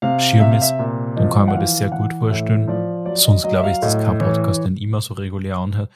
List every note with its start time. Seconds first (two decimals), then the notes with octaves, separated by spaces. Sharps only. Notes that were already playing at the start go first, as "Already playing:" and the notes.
0.02 C3 F5
0.40 C3 E5
0.51 F5
0.62 E5
0.79 A#2
1.17 F3 D#5
1.48 F#5
1.55 E3 F5
1.92 E3 F#5
2.30 A2 E5
2.68 F3 D5
3.06 F#3 D5
3.25 D#5
3.44 F#3 D#5
3.58 E5
3.64 F5
3.82 A2 D#5
4.20 E3 C#5